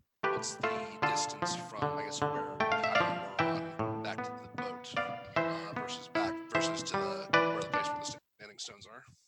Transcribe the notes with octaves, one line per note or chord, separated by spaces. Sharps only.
A3 G4 B4
A3 F4 A4
D3 F4 A4
F3
D3
D3
A3 G5
F5
E5
D5 F5
F3
E3 E5 G5
A2
B3
B3
B3 D5 F5
E3 C5 E5
B3
E4
E3 C5 E5
G3
E3 B4 D5
D4